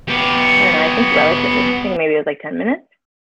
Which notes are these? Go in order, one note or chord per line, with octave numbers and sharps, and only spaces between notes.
B3 G4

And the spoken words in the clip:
don't know. I think relatively. I think maybe it was like 10 minutes.